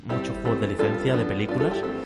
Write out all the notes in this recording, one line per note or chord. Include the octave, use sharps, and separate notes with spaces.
G3 C4 E4 G4
E3 A3 C4
G3 B3 D4 F4 A4
F3 B3 D4
G3 D4 F4
F4 A4
E4 G4
E3 A3 C4